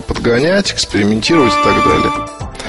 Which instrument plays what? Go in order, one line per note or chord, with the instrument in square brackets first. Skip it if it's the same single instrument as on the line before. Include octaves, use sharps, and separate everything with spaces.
[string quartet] D4 D6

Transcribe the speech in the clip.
подгонять, экспериментировать и так далее.